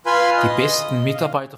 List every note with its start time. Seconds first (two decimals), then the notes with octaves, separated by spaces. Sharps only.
0.06 F4 B4 F5 G#5 B5 C6
0.37 D#5
1.14 F5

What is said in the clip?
Die besten Mitarbeiter